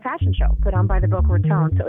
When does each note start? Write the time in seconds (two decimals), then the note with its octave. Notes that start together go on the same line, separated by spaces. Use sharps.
0.21 F#2
0.38 G#1
0.58 G#1
0.75 G#2
0.90 F#1
1.02 G#2
1.18 D2
1.31 G2
1.44 D#3
1.57 D#3
1.71 F#2